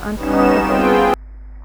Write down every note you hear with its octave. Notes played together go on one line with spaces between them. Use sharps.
G3 B3 C#4 D#4 E7
B3 C4 F4 G#4 G5